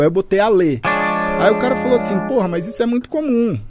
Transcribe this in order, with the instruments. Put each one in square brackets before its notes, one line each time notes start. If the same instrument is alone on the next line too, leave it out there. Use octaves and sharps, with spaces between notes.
[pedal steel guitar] F3 G#3 D4 [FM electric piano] G#4 C#5 D5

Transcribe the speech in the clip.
Aí eu botei Alê. Aí o cara falou assim, porra, mas isso é muito comum.